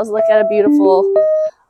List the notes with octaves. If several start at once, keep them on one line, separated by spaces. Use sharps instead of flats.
E5
D4
G4
D#5